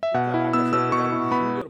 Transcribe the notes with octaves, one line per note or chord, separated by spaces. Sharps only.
E5
B2 F#5
E4
B3 E6
B2 E6
B2 C#6
E4
B3 B5